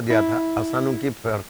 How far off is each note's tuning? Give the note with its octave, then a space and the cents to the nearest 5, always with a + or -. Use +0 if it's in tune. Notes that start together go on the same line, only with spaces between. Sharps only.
E4 -15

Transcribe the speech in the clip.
दिया था, असानू की फ़र्क